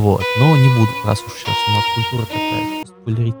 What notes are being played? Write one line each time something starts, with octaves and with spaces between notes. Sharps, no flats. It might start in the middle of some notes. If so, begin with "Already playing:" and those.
B4
A#4
D#4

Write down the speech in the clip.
вот. Но не буду, раз уж сейчас у нас культура такая, что спойлерить